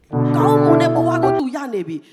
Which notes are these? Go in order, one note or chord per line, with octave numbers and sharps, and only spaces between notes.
B2 D3
A4
E4
E4
G4